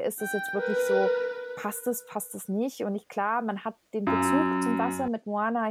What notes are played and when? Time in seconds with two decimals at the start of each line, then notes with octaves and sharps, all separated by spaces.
0.20 G5
0.55 A#4 B4
4.07 F#2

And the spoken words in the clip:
Ist das jetzt wirklich so passt es, passt es nicht. Und ich klar, man hat den Bezug zum Wasser mit Moana.